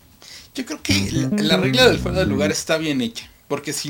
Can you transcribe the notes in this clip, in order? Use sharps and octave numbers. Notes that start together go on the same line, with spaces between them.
G2
D#1
C3
G#3
F#3
C3
A1
B1
D#2
G#2
G2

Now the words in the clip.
Yo creo que la, la regla del fuera de lugar está bien hecha, porque si